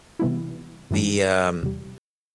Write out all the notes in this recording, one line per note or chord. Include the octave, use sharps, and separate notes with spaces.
C3 E3 G3 B3 E4
G2 E3 G3 D4
E2 C3 G3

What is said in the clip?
the um,